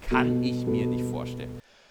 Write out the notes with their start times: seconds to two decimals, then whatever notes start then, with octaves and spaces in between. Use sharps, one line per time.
0.11 B2 G3 B3 F#4 A4
0.67 B2 G3 B3 F#4 A4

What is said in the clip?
kann ich mir nicht vorstellen.